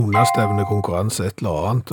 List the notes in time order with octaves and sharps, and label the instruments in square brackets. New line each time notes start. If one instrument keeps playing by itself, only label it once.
[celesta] F5 G5 C6 C7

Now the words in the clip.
hundestevne, konkurranse, et eller annet.